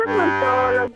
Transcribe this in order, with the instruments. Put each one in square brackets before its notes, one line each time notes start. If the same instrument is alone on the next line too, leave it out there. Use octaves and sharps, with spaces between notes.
[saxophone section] G2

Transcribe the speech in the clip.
por todo lo